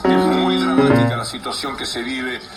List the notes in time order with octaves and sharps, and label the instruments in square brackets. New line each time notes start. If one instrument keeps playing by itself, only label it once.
[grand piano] F#3 [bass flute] C4
[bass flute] C#4
D#4
C4
[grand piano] C#3
A#2